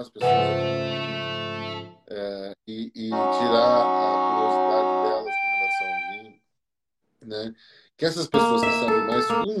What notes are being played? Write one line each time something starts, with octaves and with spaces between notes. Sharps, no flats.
G#2 C#3 F3 A4 B4 E5 F#5 G#5
F#3 C#4 D#4 F#4
G5
A#3
E5
A4
A4
A#3